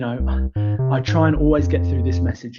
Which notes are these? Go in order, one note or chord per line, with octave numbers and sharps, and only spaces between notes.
C2
G#2
C3
G#2
G1
F2